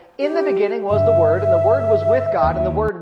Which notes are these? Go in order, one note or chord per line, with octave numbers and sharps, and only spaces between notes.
G4
G2 D3 E5
D#2